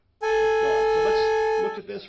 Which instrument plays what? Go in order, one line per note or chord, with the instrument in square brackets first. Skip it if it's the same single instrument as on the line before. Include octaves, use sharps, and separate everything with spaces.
[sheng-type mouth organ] A4 G#5